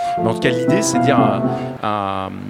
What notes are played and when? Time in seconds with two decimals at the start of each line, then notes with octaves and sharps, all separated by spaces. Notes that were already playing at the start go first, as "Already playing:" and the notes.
Already playing: F5
0.17 F3 A3
0.43 E3 B4
0.68 C3 E4
0.93 B2 F5
1.18 C3 A3
1.44 C3 B3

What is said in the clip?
Mais en tout cas l'idée c'est de dire, à,